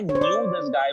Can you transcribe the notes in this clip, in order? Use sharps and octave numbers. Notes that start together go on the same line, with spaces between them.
C#5
C5
D5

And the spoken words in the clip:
knew this guy